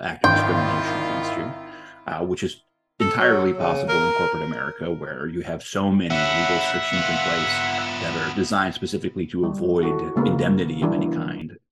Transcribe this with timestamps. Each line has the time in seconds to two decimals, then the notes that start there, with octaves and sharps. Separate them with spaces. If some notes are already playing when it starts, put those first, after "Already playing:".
0.24 G#1 D#3 E4 F4 G5 C6
3.01 A4
3.18 F#3
3.58 C#3
3.89 A#4
6.10 C#4 E4 E5 F#5
6.93 B3 F4
9.43 G3
9.81 E4 F#4 A4
10.16 C#3 G#3 A#3 B3 A#4 B4
10.82 E3 F#3 G3 D4
10.97 A#3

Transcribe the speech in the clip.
active discrimination against you, uh, which is entirely possible in corporate America, where you have so many legal restrictions in place that are designed specifically to avoid indemnity of any kind,